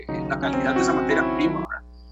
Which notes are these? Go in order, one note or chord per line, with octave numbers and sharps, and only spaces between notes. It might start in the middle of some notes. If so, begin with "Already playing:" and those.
D#2 C#3 F#3 D#4
C#4
C4
C4
F#4
E4
D#3 F#3